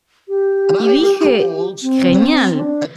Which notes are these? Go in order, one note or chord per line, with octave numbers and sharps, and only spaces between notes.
G4
C4
C4
D4